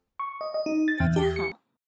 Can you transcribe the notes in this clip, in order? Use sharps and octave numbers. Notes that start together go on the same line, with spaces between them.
C#6
D#5
D#5
D#4
A6
E2
G4
C#7